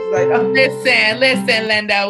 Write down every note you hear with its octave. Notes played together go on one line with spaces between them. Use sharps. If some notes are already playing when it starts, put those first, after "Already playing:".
Already playing: A4 C5
C3
G3
D4
C3
C3
G3